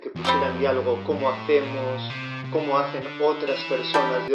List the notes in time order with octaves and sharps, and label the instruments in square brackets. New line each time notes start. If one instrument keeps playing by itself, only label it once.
[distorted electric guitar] E2
[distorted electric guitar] F2 [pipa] G3 C4 G4
[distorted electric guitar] G2
G2
A2
A#2
C3
C3
D3
D3
E3
[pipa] G3 D4 G4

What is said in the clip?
que pusiera en diálogo cómo hacemos, cómo hacen otras personas de